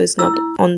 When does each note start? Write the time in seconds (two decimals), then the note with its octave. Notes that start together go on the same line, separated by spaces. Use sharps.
0.18 E4 E6
0.33 E4